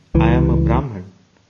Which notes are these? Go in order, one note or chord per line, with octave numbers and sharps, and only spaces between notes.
C#2 E3